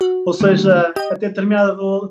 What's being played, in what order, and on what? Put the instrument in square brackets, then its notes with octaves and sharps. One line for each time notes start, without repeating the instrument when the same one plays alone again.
[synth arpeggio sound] F#4
[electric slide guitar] D3 D#3 A3
[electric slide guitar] G4 G5 [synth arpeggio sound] D#5